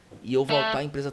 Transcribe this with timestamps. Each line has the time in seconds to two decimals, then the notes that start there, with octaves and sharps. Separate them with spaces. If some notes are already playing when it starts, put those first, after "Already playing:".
0.50 A3